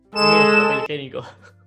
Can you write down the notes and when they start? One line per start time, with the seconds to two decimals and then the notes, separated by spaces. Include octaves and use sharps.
0.15 G#3 A4 E7